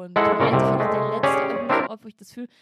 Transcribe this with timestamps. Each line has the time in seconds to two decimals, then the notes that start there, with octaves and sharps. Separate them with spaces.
0.16 G#3 E4 A4 F#5
0.40 A#2 C#3 A#4 C#5 D5
0.52 C2 C3
0.80 G#3 A3
1.23 C#4 G4 G#4 C#5 D5
1.70 C4 D4 E4 G4 A#4